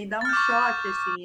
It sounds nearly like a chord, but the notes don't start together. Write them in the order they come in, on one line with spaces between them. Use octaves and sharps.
A6 F6 G6 D6 C#6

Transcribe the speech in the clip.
E dá um choque assim.